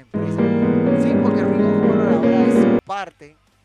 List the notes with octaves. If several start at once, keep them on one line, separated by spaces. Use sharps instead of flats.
G#2 E3 G#3
G3 A#3
G#2 E3 G#3 B3
A#3 C#4
G#2 E3 G3
G#3
G3
G#2 E3 G#3
G3 A#3
A#2 A#3 C#4
A#3 C#4
G#3 B3
A#2 G3 A#3